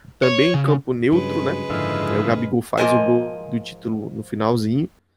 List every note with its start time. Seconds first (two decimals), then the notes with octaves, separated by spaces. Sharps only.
0.23 C#5
0.54 C#3
1.12 G2 C#3 F#3 G#3 B4
1.70 F#1 G#2 D3 F3 E4 D#5 F6
2.77 G#2 F3 A#4 D#5 G#5 A5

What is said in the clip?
também em campo neutro, né? É, o Gabigol faz o gol do título no finalzinho,